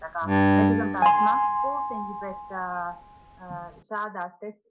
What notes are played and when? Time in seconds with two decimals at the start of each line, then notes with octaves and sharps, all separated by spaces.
0.24 G2
1.02 G#5 C6